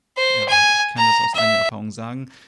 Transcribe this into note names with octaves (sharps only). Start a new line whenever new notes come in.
C5
G#5
A#5
E5